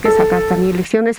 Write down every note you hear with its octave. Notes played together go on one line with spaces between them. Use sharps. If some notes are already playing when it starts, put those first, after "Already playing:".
A4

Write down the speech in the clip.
que sacar también lecciones